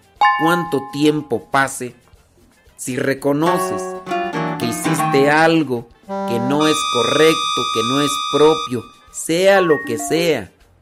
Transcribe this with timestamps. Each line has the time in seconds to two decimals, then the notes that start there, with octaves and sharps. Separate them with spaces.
0.21 G#5 C6 A6
3.46 F#3 F#4 C#5 E5 G5
4.06 F#3 G3 F4
4.33 E3 F#3 A#3 D4
4.61 F3 D#4
4.84 E3 G3 A3 C4 E4
4.98 D#3 A3 D#5 G5
6.09 G3
6.60 D6 D#6
9.56 C#6
9.70 A#6
9.84 D4
9.99 F5
10.16 G4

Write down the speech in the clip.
cuánto tiempo pase, si reconoces que hiciste algo que no es correcto, que no es propio, sea lo que sea,